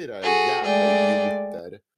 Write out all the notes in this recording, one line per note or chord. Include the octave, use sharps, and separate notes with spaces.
F#4 G#4 A4
G#3 A3 G#4 D5 G5